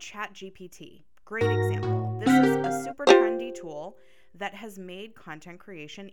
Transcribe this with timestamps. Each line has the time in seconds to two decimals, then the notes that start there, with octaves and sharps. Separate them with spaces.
1.41 G#2 F#4 A#4 A#6
1.83 A2 F#4
2.25 D3 C4 F#5 F6 G6 B6
2.43 G4 A#4 G6
2.64 F5
3.07 F4 G4 C5